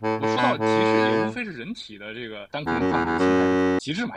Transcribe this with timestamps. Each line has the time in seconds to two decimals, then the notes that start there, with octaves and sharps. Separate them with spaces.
0.03 A2
0.21 A2
0.37 B2
0.56 A2
2.66 E2
2.80 F#2
2.92 E2
3.06 E2
3.19 F#2